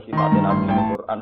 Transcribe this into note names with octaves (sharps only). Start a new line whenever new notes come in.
D#3 C6
A#5
G2
A1 C6
A1 G5
A5